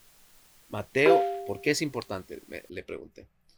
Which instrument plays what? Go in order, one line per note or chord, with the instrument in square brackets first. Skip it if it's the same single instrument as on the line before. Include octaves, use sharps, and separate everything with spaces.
[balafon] G4 F5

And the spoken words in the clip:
Mateo, ¿por qué es importante? Me- le pregunté.